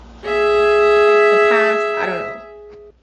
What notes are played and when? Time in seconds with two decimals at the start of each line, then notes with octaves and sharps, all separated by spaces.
0.24 G#4 E5